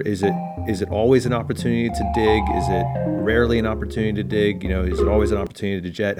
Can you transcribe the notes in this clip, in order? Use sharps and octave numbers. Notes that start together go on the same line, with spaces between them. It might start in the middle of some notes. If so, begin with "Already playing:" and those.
Already playing: D3
F3 D#5 G5
F2
F2
D3
F3
D2 F5
G5
G#5
D2 G5 B5
F5 G#5
C3
D5 F5
F3 C5 D#5
D#4
D4 F4
D2
F4 G#4
D2
C3
F3
D2
G4
D2 F4 G#4